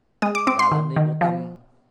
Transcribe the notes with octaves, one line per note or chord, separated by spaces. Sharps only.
G#3 D#6
D6
C4 D6
C6
D#3
D#3
F3